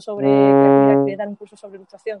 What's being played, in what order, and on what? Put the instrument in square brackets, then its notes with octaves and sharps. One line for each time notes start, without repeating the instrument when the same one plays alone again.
[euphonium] C#3